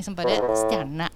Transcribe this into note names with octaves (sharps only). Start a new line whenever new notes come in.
B2
A2
G#2
B2
A2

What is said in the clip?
liksom bare stjernene